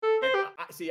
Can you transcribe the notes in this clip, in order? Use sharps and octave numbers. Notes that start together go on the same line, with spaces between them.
A4
C5
G4